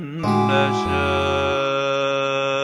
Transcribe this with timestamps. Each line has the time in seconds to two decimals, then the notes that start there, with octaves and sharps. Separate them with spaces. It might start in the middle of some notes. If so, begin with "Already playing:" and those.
0.24 A2 G#3 E4 F#4 G4 F#5 G#5 D6
0.85 F2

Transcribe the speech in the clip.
نشاء.